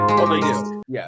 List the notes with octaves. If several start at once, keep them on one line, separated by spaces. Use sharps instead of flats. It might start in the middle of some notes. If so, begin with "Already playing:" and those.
Already playing: G#2 F4
G#3 G#4
G4
G#3
G#3 A#4